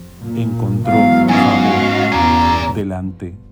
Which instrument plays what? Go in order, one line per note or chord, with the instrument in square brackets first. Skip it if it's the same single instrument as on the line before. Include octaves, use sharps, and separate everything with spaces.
[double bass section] A#2
[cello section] G#2 [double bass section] E3 F#3 B3 [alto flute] F5
[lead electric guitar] G#2 [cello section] C#4 F#4 F5 [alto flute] G#5
[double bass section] E2 [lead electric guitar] D5 G#5 [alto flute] A#5